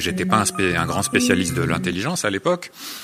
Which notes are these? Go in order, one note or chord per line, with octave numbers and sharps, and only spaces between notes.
F#3
F5
D#6
C3
D6
B3
C7
C3
F#3